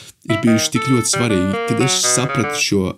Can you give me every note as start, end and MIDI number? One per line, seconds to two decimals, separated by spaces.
0.30 0.41 64
0.47 0.65 51
0.76 1.02 69
1.13 1.24 55
1.30 1.52 62
1.53 1.77 58
1.80 1.96 54
2.03 2.25 47
2.29 2.41 49
2.44 2.57 50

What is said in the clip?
ir bijuši tik ļoti svarīgi, kad es sapratu šo